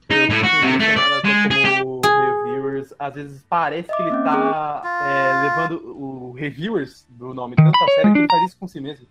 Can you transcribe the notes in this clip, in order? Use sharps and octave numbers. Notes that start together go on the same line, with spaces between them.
D#4
A2
F#4
C3
A3
D5
G#3
G#4
G4
G#4
D#5 E5 D6
A#3 C4 C#4
G#4 D6 F#6
F4
D#3
B5
C#5
G#3
D4
A#5